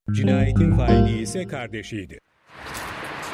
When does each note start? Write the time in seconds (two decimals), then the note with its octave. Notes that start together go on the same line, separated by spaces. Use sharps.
0.08 G#2
0.24 G3 C4
0.40 G#1
0.56 G2 E3
0.72 A#1
0.88 G#2 G3 A#3 F4